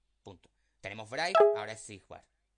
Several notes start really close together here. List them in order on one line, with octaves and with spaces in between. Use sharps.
E5 G#5 G#4